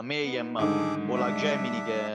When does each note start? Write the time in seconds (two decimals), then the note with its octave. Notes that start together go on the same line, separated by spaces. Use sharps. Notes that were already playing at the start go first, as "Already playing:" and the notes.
0.23 B3 D#4
0.59 G#2 D3 D#3 G3 G#3 G#4 A4 D6
1.15 D4 E5